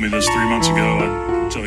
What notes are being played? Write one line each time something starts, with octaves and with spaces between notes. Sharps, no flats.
A#2 D5
A5 A#5 C#6
E3 E4
F4 A4
F4 F#4